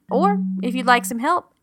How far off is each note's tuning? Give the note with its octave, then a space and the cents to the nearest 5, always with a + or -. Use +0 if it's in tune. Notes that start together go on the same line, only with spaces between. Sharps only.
F#3 +35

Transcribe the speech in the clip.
Or if you'd like some help,